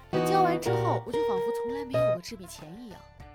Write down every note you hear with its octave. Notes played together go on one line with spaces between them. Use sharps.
E3 B3 D#4 F#4
A#2 F#4 G4 A#4
A#4
B2 D#5